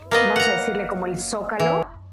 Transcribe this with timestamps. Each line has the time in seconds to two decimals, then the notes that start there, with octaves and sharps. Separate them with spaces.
0.11 A#3 B3 D#5
0.36 F#5 A#5
1.60 E3